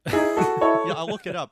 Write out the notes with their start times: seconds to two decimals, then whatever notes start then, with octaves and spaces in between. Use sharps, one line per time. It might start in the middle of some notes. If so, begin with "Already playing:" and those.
0.13 D#4 E4 G#4
0.37 F#4 A4
0.61 E4 A4 C#5